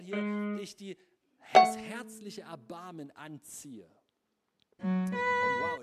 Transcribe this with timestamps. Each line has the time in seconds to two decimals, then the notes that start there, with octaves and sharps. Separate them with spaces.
0.13 G#3
1.55 A3 F#5
4.82 F#3
5.15 B4